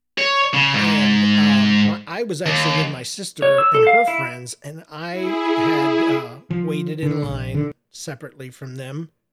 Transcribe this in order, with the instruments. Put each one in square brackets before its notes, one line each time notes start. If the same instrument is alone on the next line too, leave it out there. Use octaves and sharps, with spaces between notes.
[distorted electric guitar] C#5
C#3
G#2
D#2
[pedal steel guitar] C#5
E6
A4
F5
E4
[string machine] E4 G#4
[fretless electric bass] F3
D3
A#1
D3